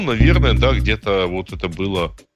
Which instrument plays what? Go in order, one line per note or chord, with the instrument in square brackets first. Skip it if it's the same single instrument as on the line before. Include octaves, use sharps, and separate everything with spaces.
[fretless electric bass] B1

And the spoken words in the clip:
Наверное, да, где-то вот это было